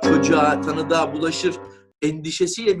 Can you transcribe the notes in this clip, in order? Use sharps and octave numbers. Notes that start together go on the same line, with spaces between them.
G2 C4 C#4 A#4 G#6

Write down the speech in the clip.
çocuğa tanıdığa bulaşır endişesiyle